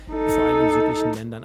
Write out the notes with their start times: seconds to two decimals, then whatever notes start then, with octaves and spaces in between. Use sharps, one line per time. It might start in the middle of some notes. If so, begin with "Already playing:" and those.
0.13 D#4 A4